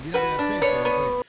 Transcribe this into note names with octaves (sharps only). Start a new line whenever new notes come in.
F#4 B4
D4
B3 C#5
B3